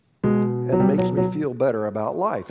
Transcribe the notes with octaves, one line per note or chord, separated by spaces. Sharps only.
B2 G#3
F#3
B2 G3
F#3
F#3